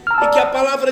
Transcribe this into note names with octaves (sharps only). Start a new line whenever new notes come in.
D5 A5 A#5 E6 F6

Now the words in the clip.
e que a palavra